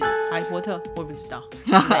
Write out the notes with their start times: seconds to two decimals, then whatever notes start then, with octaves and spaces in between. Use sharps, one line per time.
0.01 A4 G#5 F#6 A6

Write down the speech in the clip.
《哈利波特》，我也不知道，